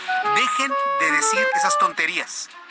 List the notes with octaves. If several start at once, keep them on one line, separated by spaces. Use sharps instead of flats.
F#5
G#4
D#6
C#5
D4
A4
C5
G#5
D5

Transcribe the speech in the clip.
Dejen de decir esas tonterías.